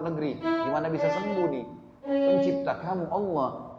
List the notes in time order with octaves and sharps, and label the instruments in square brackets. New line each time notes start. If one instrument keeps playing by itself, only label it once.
[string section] E4
D4
C#4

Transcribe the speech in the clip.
negeri. Gimana bisa sembuh nih? Pencipta kamu Allah,